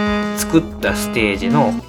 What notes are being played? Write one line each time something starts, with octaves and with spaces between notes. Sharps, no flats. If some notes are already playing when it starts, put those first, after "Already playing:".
Already playing: G#3
G#3
A#3